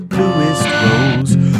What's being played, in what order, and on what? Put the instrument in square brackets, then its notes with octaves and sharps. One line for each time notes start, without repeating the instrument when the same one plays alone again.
[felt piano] F3 [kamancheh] D5
[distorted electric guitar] D#2 G#2 [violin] D4 F#6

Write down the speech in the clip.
bluest rose.